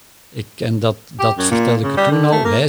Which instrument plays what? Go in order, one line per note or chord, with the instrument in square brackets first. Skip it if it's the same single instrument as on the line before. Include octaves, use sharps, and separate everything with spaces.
[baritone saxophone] G4
F#2
A#2
C#3
G3
D3
A3
A#3